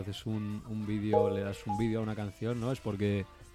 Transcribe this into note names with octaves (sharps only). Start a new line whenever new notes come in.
A#4 B4 D#5 G#5
G#5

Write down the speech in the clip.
haces un, un vídeo, le das un vídeo a una canción, ¿no? Es porque